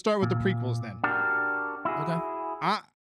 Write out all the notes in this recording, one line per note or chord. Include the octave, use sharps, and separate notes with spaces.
A#2
D4 F#4 G4 A#4
E4 F#4 G#4